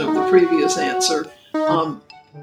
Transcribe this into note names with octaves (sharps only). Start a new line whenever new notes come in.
D#4
F#4
D#4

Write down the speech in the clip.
of the previous answer. Um,